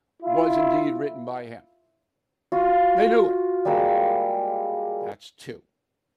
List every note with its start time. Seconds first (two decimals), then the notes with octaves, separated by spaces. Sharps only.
0.23 E4 F4
2.52 F4 F#4
3.65 G3 G#3 A#3 E6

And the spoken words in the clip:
was indeed written by him. They knew it. That's two.